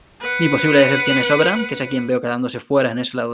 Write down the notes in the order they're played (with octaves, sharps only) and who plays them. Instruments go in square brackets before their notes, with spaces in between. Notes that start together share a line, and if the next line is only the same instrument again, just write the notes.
[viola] B4 F#5